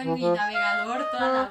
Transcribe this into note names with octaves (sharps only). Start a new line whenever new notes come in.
E3
F3
G#5
F5
D#5
C4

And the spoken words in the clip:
en mi navegador toda la